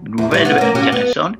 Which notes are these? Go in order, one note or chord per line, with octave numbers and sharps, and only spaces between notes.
E2
G3 C#5
B3 F#4
A#3 C#4
C#4 F#4 G4
B3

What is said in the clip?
nouvelles intéressantes